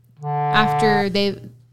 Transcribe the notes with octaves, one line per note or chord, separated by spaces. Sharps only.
D3